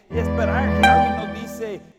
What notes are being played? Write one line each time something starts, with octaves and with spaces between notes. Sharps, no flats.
E2 G#3 D5
G5